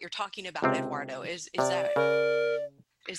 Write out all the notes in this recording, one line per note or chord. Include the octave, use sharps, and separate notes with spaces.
C#2 C3 C4
C3 D5
C#3 A#4